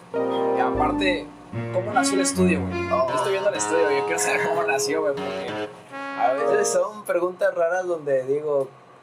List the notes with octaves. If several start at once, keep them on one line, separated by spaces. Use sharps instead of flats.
A#2 G3 C4 A#4 D#5
G#1 D4 A5
A#2
C#4
F#2
F4
C3
G#2
F#2
G#2
C#4
A#3 G#4 D5 F5 D6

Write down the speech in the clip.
Y aparte, ¿cómo nació el estudio, güey? Oh. Yo estoy viendo el estudio, yo quiero saber cómo nació, güey, porque... A veces son preguntas raras donde digo,